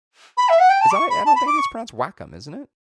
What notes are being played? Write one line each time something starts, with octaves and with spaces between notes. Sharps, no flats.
B5
E5
F#5
G5
A5
D6
C#6
B5
A5
B5
D6
C#6